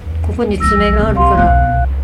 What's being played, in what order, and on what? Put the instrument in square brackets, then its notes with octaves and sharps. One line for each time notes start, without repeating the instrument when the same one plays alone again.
[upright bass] F2 F#3 [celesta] E6 A#6
[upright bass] C3
[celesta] G4 F5 C6
[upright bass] B1 B3 [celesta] F5 F#6